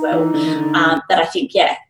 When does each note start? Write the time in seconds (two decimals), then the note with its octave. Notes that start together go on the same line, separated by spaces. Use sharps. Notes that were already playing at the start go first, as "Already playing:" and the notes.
Already playing: D#4
0.12 E3
0.34 D3
0.47 D#3
0.56 D3